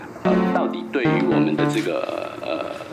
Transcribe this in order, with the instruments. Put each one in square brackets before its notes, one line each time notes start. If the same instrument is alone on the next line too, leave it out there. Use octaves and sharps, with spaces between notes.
[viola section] F3 A3 C4 F4 A4 [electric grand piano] F#3
[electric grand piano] D#3 [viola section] F3 A3 D4
[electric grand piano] D3
D3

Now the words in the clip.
呃，到底对于我们的这个呃